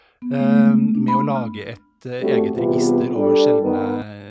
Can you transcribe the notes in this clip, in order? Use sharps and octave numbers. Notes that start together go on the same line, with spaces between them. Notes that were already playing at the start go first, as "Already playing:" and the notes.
B3
A3
G#3
D4
B5
F6
G3 A3 C4 D4 F#4 A4
E2 C3 G3 B3 F4
G3 D4 A4
D#3 B3